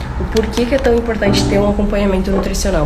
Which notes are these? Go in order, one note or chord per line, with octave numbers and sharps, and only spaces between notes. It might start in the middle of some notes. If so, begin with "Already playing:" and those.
Already playing: C2 B2
C2 B2 G3 D4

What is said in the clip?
o porquê que é tão importante ter um acompanhamento nutricional?